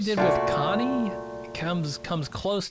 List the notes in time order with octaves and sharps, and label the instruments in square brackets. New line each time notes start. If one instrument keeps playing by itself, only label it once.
[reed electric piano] C2 D5 [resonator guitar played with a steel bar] A#2 A3 F#4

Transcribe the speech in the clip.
did with Connie comes comes close